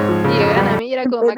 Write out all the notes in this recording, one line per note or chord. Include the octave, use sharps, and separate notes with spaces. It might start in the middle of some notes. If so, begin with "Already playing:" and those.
Already playing: G#2 G#3 C4 C#5
F3
C#3
F2
G3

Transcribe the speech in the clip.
Y llegaban a mí y era como Pérez.